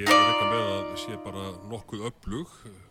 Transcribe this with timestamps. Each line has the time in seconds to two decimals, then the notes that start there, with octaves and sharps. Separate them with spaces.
0.06 D#4 F4 C5 D5